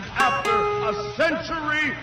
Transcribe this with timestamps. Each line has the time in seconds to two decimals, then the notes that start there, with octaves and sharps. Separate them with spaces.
0.20 C#5
0.45 G#4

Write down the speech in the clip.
after a century